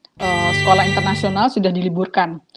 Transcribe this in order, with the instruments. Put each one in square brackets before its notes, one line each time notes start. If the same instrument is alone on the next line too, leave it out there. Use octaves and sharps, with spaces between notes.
[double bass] D2 G2 [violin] G4 B6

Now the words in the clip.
uh, sekolah internasional sudah diliburkan.